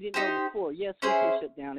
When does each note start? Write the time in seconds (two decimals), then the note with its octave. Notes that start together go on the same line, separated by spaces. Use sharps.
0.14 D#4 G4 C5
1.02 C#4 E4 G#4 C5